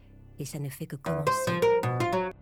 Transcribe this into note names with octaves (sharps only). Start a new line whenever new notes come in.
E2
C5
F3
A#4
B2
F4
F#3